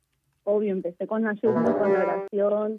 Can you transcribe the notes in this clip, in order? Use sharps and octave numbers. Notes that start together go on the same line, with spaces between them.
B2
E3
G2
C#3
G3